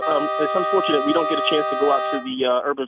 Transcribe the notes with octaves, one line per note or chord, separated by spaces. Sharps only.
G4 D#5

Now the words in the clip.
Um, it's unfortunate we don't get a chance to go out to the uh, Urban